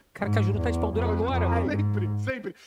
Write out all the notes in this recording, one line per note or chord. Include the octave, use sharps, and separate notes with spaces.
G#2
E2
F2
F2
G#2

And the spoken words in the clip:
Cara, Cajuru tá de pau duro agora, mano. Sempre, sempre.